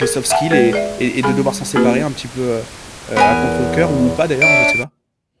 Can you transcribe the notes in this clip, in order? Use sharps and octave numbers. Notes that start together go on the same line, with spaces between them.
G#4 A#4
E5 F#5 G#5 A5
G#3 B4
G#4 D5 E5
G3 G#4 G#5 B5
A#3 C4 F4 G4 B4
E2 B3 A#4 G#5
D4 C#5 E5 D7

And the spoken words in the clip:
les soft skills, et, et, de devoir s'en séparer un petit peu euh, euh, à contre-cœur ou pas d'ailleurs, je sais pas.